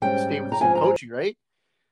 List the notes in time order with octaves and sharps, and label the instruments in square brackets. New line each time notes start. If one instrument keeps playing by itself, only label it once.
[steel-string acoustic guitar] G#2 G3 C#4 G5
A#5
G#2 F3 C4 G#5
A#5